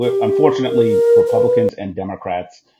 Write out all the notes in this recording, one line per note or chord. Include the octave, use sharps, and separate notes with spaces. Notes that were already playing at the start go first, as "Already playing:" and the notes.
G4
A#4
B4